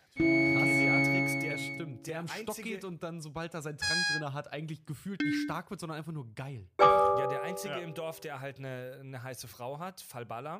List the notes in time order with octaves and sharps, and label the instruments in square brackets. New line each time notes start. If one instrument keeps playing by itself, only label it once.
[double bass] C#3 [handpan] E4 [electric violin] C#7
[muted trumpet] G#5
[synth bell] D4
[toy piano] G4 B4 D5 G#5 D6 D#6